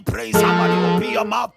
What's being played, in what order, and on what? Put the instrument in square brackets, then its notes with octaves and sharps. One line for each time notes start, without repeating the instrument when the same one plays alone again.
[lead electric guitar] F3 [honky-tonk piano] G#3 A4 F6